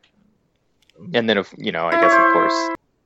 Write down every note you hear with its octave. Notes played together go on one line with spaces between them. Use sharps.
E4
C#5
C5